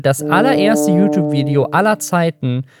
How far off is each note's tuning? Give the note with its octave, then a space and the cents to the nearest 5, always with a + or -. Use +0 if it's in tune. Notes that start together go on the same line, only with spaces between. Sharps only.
D3 +30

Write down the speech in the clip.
Das allererste YouTube-Video aller Zeiten,